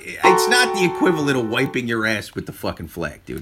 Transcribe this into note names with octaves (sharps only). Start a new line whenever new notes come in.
F#4 A4 G5 A#5 C6 C#6